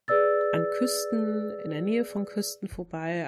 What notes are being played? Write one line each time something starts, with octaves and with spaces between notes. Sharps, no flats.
G#4 B4 D5 E6 A6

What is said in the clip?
an Küsten, in der Nähe von Küsten vorbei.